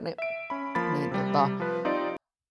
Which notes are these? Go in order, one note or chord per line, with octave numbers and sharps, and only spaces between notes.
E5 D7
C#4 B5
F3 A#3 B5 A6
C3 G3
F3 B4
C4 D#4 F4 G4 D5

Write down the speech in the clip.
niin, niin tota,